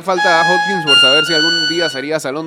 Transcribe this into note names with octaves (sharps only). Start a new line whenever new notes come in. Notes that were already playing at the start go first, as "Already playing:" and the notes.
G#5
F6
F#6